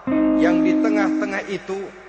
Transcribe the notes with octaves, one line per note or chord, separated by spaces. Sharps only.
C4 D#4